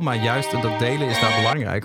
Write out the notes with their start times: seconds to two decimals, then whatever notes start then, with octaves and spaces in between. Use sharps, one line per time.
0.11 D#4 G4
1.11 A#3 C#5 F5 G5 C#6 A#6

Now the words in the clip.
Maar juist dat delen is daar belangrijk.